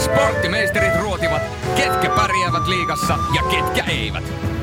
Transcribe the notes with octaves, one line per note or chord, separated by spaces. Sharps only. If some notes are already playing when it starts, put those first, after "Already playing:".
Already playing: D4 A4 C5
E5
D5
D5
E5
E5
F#4 A4 C5
E6
D6
C6
D6
B5
F#4 A4 C5 C6